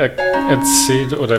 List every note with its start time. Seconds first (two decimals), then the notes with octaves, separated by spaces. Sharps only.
0.18 F#4 C#5 F5 G#5
0.33 C#4 D#4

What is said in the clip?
er erzählt oder